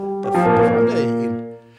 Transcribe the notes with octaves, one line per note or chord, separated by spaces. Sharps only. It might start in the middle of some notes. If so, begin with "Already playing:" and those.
Already playing: G3
G4
F3 F4
A#2 A#3
A#2 A#3
A#2 A#3